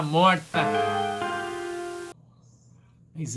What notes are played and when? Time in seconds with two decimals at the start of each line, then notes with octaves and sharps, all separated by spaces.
0.54 G#2 A4 F5 F#6
0.75 G#4 G5
1.22 F4 G4 C6 G6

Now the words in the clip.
morta, mas